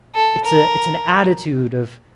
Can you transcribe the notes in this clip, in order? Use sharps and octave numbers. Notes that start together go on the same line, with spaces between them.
A4
A#4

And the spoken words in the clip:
it's, a, it's an attitude of